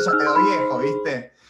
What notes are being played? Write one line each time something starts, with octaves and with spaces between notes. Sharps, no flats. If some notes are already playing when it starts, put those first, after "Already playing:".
Already playing: G#4 C5 F6 F#6
E6
D#4 F6
C6
D#4 B5
C5
G#4